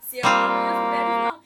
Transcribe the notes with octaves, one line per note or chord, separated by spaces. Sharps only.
G3 A#3 C4 F4
A#3